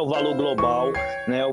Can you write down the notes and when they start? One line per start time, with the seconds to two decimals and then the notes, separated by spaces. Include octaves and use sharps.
0.15 E4 C5 F5
0.58 E3 C#6
0.95 C#5 G5 G#6 C7